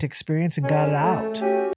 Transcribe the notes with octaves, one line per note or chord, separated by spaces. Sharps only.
F#2 G#3 C#4
A3
A3 C#4 F#4 G4